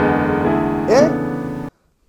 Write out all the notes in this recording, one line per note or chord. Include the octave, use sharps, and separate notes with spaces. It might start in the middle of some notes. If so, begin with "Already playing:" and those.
Already playing: F#1 E2 D3 G#3 B3
E2 D3 A3 E4 G#4
C#3 E3 B3 D4 A4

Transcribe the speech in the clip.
¿Eh?